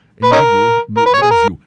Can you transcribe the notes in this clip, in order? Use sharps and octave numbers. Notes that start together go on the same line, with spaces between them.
B4
C#4 D#4 A#4
A#4
B4
C#5
G#4
A#4